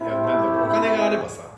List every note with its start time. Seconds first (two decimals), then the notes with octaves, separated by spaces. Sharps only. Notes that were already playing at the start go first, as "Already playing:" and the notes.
Already playing: C3 E4
0.09 C4
0.24 A3
0.39 G4
0.54 A3
0.70 C4
0.85 A3
1.00 G4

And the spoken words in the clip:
いやなんだろうお金があればさ、